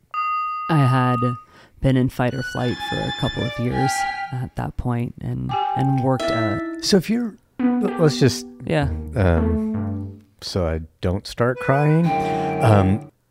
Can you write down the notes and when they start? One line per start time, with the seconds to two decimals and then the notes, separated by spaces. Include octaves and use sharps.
0.14 D#6
2.32 F#6
2.61 G#5 A6
3.36 D5
3.72 G5 G#5 F6 B6
5.49 G4 G5 G#5 D6
6.20 D#4 E4 E5 A6
7.59 B3
7.88 G4
8.82 D#2
9.37 A3
9.74 G2
11.56 B4
12.04 F#2 D3 G#3 E4 G5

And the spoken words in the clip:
I had been in fight or flight for a couple of years at that point and and worked uh So if you're let's just Yeah. um, so I don't start crying. Um,